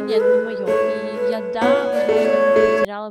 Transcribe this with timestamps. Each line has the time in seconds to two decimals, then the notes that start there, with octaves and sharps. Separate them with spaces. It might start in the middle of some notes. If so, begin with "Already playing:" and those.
Already playing: G#3
0.08 A4
0.20 B4
0.67 A3 C#5
1.15 B4
1.61 B3 C#5
1.93 D5
2.09 A3
2.16 D5
2.25 C#5
2.56 A3